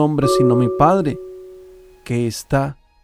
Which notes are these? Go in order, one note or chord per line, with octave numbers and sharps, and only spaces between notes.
E4 F#4 A4 C#5 D6